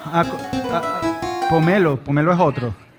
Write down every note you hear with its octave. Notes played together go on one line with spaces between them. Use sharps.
C4 G#5
C#4
F#4
C4
A#3 B4
D4 E5
E4 G#5
F4 F#4
G5
F4